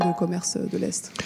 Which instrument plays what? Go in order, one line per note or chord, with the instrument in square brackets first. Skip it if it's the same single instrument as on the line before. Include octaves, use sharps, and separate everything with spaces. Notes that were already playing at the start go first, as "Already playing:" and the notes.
[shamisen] F5 G#5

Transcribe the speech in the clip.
de commerce de l'Est?